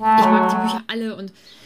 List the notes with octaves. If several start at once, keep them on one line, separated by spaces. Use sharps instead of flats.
A3
F#3